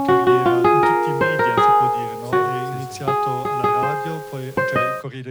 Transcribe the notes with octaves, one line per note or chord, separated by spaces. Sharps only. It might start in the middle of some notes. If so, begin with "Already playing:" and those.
Already playing: C#4
F#4
F#4
F4
G#4
A#4
C5
A#4
G#4
F#4
G#4
G#4
G#4
C5
C5
D#5